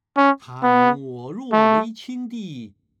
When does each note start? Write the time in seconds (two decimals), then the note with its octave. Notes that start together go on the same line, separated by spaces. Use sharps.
0.17 C#4
0.63 B3
1.53 A3